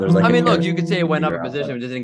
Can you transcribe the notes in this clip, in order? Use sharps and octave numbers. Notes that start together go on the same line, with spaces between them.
E3 F3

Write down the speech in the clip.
There's like, I mean, look, you could say it went up in position, but didn't